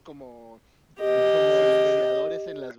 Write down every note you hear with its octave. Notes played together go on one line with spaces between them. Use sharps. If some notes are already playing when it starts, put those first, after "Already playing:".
G4 D#5